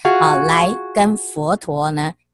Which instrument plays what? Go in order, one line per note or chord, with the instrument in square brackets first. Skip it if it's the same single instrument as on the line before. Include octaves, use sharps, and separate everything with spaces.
[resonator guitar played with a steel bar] F4 F#4 G#4